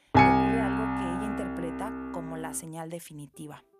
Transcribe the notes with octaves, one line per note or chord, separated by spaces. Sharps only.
C2 G#5 C#7